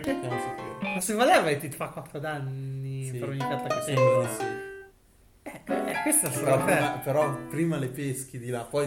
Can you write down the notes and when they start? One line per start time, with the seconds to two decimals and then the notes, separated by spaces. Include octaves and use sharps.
0.04 D#4 F4
0.30 B3 G4 C5
0.58 A3 C5
0.82 G3 D5 G#5
3.40 B3
3.70 D#5
3.97 C5
4.24 A2
4.40 G4
5.69 G#3 B3 C#4 F#4 G4 E5
5.94 F5 G#5 A5 G#6 B6 D7
6.34 D4 E4 G#4
6.56 D#1 C3 F3 C#5 A5 D#6
6.81 F#5 G5 B5 G#6 D7
7.21 B3 E4 B5 D6 A6 D7